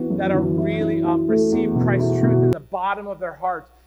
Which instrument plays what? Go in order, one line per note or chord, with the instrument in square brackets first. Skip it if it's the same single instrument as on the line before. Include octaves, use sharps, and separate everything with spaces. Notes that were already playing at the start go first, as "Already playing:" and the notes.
Already playing: [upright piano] E3 B3 F#4
F#2
E3
E4
E4
E4
A3
E2
B2
E4
B2